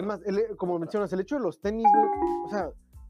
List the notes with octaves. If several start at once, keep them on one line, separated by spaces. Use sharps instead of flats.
G#5
D4
G4
F#5
F4